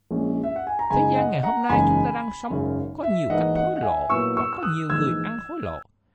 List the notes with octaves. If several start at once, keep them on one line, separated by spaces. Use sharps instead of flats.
A#1 A#2 G#3 C#4 E4
E5
F#5
G#5
A#5
F#2 C#3 G#3 D#4 G#5 B5
D#5 F#5
F#5 A#5
F#1 E2 C#3 G#3 D#4 G#5 B5
G#1 F#2 C#3
E5
G#1 G#2 E3 A#3 D#4 D#5 F#5
D#5 F#5
F#5
E5 G#5
A#2 F#3 B3 E4 C#6 E6
C#6 E6
E6
D#6 F#6
A#1 G#2 E3 E6 G#6